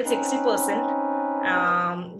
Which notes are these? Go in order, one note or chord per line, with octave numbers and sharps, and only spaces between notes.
C4 C#4 D#4 B4